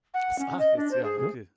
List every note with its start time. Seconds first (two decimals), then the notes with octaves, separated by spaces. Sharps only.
0.14 F#5
0.38 C#4
0.59 D#5
0.76 D4
0.91 C5
1.03 G#4
1.18 G#4